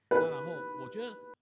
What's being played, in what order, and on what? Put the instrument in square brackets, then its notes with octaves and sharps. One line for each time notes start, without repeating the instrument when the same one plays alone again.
[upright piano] B4